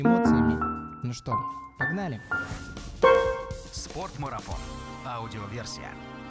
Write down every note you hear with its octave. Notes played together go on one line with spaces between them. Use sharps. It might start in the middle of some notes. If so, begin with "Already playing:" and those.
A#3
D#2
E6
C6
A6
F6
A#4 C5 C#6